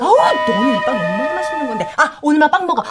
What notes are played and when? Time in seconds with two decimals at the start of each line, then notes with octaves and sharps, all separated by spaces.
0.17 D#5 B5
0.92 A5